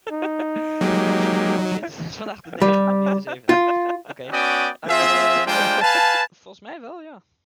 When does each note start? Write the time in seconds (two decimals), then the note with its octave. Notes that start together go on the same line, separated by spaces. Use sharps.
0.11 D#4
0.81 F#3 G#3 A#3 G4
2.62 G3
3.49 F4
4.32 B3 C#4 F#4 D5 G5 D#6
4.89 C4 F4 G#4 E5
5.46 G3 G#3 D4 F4 C5 G5
5.81 B4 F5 G#5 A5